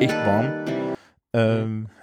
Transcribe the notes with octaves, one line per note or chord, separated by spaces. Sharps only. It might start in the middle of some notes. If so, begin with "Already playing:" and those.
Already playing: D#3 G3 A#3
A4 B4
C3 E3 G3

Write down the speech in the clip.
echt warm. Ähm,